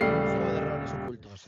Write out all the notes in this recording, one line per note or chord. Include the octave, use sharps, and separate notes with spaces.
D#1 C#3 G3 A3 C7